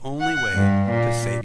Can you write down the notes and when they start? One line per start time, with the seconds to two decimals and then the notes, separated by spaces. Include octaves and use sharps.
0.21 F#5
0.55 G2
0.90 A#2